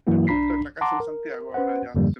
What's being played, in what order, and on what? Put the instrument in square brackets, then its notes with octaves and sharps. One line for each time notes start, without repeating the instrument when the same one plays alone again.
[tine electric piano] G2 E3 F#3 A#3 E4 F#4
B1 D4 A#5 B5 B6 C7
F#5 A5 A#5 C6 D6
A#4
C#4 B4 C5 F#5
F2 G#2 D3 F3 G3 A#3